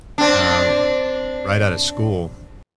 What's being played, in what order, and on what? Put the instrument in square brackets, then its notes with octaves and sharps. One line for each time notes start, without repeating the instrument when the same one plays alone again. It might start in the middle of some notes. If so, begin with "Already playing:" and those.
[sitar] C4 D4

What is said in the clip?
uh, right out of school